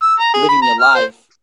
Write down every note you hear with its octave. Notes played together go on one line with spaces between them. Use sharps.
E6
A#5
G#4
B5
A#5
F6
C5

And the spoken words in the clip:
living your life